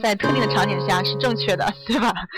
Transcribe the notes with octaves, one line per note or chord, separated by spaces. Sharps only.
C#3 C5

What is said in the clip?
在特定的场景下是正确的，对吧？